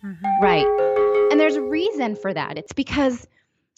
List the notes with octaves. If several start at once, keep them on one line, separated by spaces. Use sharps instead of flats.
G5
G#4
G#4
C5
G#4
G#4